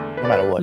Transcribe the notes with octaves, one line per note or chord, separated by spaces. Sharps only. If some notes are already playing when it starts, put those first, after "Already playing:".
Already playing: E2 D3 A3
B4
D5
B4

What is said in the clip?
no matter what.